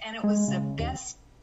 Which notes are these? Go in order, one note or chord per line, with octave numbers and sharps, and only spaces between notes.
G#3
C#3
D#2